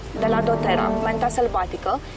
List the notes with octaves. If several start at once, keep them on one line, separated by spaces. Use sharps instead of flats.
E2 D#3 G3 A3 A#3